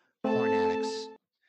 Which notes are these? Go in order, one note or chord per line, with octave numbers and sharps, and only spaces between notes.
A3 C4 A4 A5